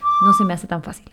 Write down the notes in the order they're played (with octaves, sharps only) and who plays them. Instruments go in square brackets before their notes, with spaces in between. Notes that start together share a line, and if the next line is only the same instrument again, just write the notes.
[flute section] D6